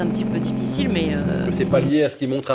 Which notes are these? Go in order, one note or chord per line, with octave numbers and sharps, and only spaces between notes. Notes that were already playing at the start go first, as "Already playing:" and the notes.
Already playing: C3 G3 A3
C3
E2 F#3 G#3
C3 F3 G3
C3 E3 F#3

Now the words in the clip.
un petit peu difficile, mais euh, que c'est pas lié à ce qu'il montre à